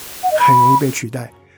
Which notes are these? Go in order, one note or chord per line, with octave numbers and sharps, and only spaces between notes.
F#5
D#5
B5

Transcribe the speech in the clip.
很容易被取代。